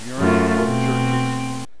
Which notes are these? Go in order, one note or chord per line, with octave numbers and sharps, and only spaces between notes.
F#2 A3 F4
B2 C4